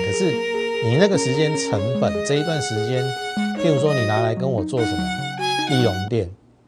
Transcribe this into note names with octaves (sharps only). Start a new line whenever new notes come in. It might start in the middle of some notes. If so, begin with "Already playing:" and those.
Already playing: F#3 A#4
G#4
A#3
G#4
G#4
G#4
C#4 A#4
G#4
C#4
G#4 C#5
G#3
D#5
G#4
G#4 F#5
G#4
G#4
G#4 F#5
G#4
G#3
D#4 C#5
F#3
D#5
F#4
F#4
F#3
D#4
D#4 F#5
F#3
C#3
F#4 G#5
D#4
F#5
F#3